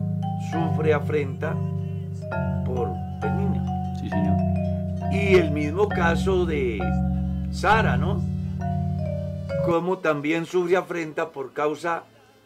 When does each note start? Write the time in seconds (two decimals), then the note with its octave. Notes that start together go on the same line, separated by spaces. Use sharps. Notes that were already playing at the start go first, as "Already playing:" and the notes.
Already playing: G#2 D#3 F#3
0.23 G5
0.52 G2 D3 F3 F#5
1.43 G2 D3 F3
2.22 D#5
2.31 F2 C#3 F#3 E5
2.77 F#5
3.22 F2 C#3 F#3 G5
3.67 F#5
4.12 F#2 D#3 F#3 E5
4.25 F5
4.39 E5
4.56 D#5
5.01 F#2 D#3 F#3 F5
5.14 E5
5.26 D#5
5.39 E5
5.91 D2 C#3 F#3
6.80 D2 C#3 F#3
7.70 F#2 D3 F#3
8.60 F#2 D3 F#3 F5
8.99 D#5
9.06 D5
9.49 C#3 E3 C#5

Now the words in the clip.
sufre afrenta por Penina. Sí, señor. Y el mismo caso de Sara, ¿no? Como también sufre afrenta por causa